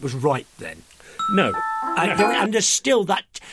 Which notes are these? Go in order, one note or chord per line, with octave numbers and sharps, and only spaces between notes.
E6
A5
C4 E4
E3 C#4 F4 G#5 F#6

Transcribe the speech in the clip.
was right then." No. Uh, Yeah. there- and there's still that